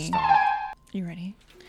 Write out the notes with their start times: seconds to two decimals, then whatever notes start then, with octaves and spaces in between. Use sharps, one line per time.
0.13 A5
0.18 C6
0.24 G#5
0.29 G5
0.34 G#5